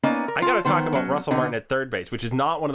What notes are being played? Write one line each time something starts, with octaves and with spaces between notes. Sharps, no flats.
A#3 B3 C#4 D#4 D5 D#5
A#4
F4 A5
D#3 B3 C5
F#3 C#4
D3 B3 D#4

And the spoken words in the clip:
I got to talk about Russell Martin at third base, which is not one of